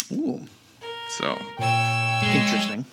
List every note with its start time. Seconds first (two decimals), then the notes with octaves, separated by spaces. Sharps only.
0.81 A#4
1.59 A#2 C#5 G5 E6
2.22 G#3